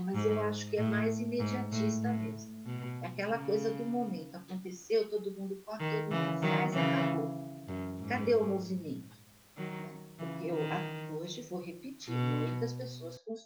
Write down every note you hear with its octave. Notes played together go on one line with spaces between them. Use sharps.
G#2
A2
G#2
A2
A2
B2
C#3
D#3
C#3 E3
D#3 F#3
C#3 E3
F#2
G#2
D#3 F#3
C#3 E3
D#3
B2